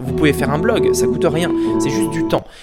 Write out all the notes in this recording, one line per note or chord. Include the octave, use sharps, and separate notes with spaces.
E2 F#4
B2 A3
E2
B2 A3
B1 E4
A2 A3 F#4 A4
B1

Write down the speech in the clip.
Vous pouvez faire un blog, ça coûte rien, c'est juste du temps.